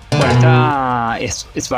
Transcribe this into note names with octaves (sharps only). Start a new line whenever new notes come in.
D3
F#2
B2